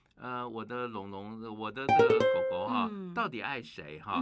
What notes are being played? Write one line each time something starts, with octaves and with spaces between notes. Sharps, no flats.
G5
A#4
A4
C5